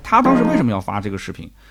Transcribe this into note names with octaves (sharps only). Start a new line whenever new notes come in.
C#3 F3 D#4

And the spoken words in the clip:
他当时为什么要发这个视频？